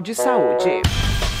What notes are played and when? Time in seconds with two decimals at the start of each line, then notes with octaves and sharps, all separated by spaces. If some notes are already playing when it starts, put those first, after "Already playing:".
0.18 B2
0.59 F#3